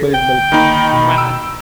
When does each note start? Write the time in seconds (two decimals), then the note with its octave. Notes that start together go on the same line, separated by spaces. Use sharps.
0.14 G1 G5
0.52 D#3 A#3 D#4 B5
0.92 B2
1.17 E6 D7